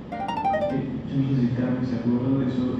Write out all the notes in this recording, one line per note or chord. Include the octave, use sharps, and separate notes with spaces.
D4 G4 A#4 F5
G5
A#5
A5
G5
D#5
D5
C5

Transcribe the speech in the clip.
eh, yo no sé si Carmen se acuerda de eso.